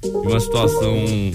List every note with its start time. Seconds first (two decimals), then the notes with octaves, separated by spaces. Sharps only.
0.03 G3 A#4
0.14 G#4
0.26 A#4
0.33 G3
0.63 D#3 A#4
0.77 C5
0.91 C3 A#4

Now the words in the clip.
de uma situação